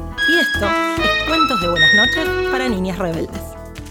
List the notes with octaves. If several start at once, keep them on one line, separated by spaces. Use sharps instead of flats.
G#6
E4
D#5
E6
A#6
F#4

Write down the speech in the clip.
y esto es Cuentos de Buenas noches para Niñas Rebeldes.